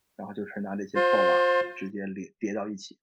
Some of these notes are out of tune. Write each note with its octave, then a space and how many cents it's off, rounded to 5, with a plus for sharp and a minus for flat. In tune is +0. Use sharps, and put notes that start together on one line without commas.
F4 +30 C5 +10